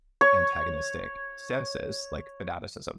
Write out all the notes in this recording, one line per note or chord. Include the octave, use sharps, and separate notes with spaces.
C#5 C#6